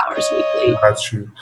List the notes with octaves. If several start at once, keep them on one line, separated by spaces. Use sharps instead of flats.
C#5 D#5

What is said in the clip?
hours weekly. Got you.